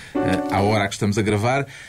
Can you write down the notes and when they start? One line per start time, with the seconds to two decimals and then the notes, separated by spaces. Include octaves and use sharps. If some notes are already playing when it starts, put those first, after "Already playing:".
0.15 C#4 D4 F#4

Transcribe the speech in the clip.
eh, à hora que estamos a gravar.